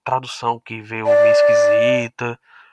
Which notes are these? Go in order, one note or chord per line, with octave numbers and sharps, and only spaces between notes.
D5